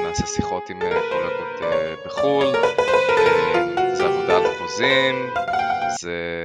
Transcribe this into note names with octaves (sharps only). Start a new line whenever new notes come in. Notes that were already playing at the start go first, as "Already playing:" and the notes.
Already playing: G#4
A4
A#4
B4
C5
D5
C#5
D5
C#5
A#4
B4
B4
C5
B4
A#4
A4
A#4
F4
F#4
G4
A4
B4
B4
C5
F5
F5
F#5
G5
F#5
G5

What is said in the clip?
נעשה שיחות עם קולגות בחו"ל, אמ, זה עבודה על חוזים, זה,